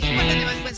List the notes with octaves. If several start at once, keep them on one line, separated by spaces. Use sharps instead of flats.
D3
B2
E3